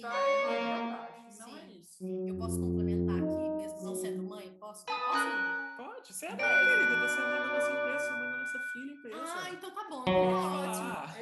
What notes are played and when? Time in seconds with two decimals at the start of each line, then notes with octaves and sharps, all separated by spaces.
0.11 C#5
0.46 A#3
2.01 F#3
2.34 F2
3.19 D#4
3.80 F#3
4.87 B4 A5 D#6
5.12 C#4 A#4 F#6
6.39 B2 D4 D5 F#6 D7
10.07 F#3